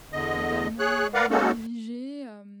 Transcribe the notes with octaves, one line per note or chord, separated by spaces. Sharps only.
E2 D3 D#5
G#4 C#5 F#6
A#4 B4 D5 F5 F#5
G#3 A#3 C#4 D#4 F#4 A4